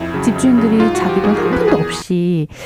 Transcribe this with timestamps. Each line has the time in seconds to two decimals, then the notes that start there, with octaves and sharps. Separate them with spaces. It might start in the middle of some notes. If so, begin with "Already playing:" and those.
Already playing: F2 E4
0.14 C#3 F#3
0.36 F2
0.58 C#3 F#3
0.80 G#2 F4
0.95 F#4
1.02 F3
1.09 G4
1.24 G#2 G#4
1.38 A#4
1.45 F3
1.53 B4
1.67 E2 G#4